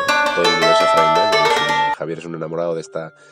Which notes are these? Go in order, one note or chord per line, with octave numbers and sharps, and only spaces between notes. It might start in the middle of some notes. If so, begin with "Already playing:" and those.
Already playing: C#5
D4
D4
A4
A4 E5
D4
D4
A4
A4 D5
A#4
D4
A#4
D4